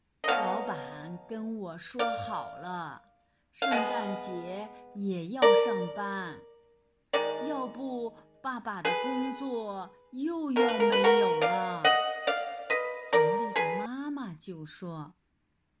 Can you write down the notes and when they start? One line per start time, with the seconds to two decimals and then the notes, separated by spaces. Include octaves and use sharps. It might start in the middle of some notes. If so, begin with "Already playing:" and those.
0.24 D#5
0.28 B2 F#3 B3 F5
1.99 D5 F5
3.62 F5
3.71 B2 G#3 B3
5.42 A#4 D5
7.13 D#3 G#3 D5
8.85 G#4 B4
10.56 B2 A#3 A#4
10.68 B4
10.80 A#4
10.92 B4
11.04 F#4 A#4
11.41 D5 F5
11.84 D#5 F#5
12.27 D5 F5
12.70 B4 D#5
13.13 A#4 D5
13.56 G#4 B4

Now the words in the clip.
老板跟我说好了，圣诞节也要上班，要不……”爸爸的工作又要没有了，冯丽的妈妈就说